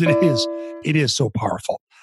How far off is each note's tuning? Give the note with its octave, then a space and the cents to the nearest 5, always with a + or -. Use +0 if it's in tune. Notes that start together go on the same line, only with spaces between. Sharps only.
E4 +25 D5 +0